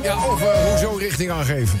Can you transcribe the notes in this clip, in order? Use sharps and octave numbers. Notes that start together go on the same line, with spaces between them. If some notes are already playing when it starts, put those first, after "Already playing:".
D5
A#5
B5
D#5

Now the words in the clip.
Ja, of eh, hoezo richting aangeven.